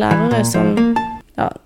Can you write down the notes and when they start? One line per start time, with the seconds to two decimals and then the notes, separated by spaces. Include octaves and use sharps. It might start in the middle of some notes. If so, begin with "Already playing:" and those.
0.11 E3
0.31 A#2
0.54 F3
0.77 A#3
0.96 A5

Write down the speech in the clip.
lærere som ja,